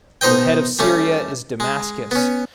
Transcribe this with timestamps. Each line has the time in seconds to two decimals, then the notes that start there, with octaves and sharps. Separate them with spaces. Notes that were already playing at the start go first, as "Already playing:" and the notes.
0.21 B2 D#4 C5 D#5 G5
0.79 G3 A3 C#4
1.60 G#3
2.11 B3 C#4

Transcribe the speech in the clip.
For the head of Syria is Damascus,